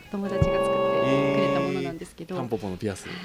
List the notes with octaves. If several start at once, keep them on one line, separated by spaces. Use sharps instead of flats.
C2 A2 C3 G3 C#5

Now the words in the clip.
友達が作ってくれたものなんですけど、タンポポのピアス。